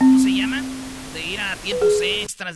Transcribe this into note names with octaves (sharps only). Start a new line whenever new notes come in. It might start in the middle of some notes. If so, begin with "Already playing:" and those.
C4
B4
G#4